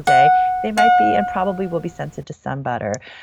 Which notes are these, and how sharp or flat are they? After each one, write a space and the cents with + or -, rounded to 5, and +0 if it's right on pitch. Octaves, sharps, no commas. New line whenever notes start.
F#5 -5
F#5 -40